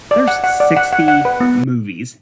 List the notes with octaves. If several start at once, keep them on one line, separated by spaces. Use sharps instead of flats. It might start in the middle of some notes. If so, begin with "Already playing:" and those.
D5
F#5
F#5
D5
F#5
F#5
F#5
B4
B3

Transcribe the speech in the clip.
there's 60 movies